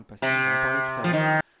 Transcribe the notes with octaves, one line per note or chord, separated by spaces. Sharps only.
C3
F3
D#3